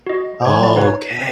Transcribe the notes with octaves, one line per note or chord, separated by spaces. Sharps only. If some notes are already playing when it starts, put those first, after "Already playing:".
F#4 D#5
C5 C#5
D5
D#4 B4 C#5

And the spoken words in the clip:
Oh, OK，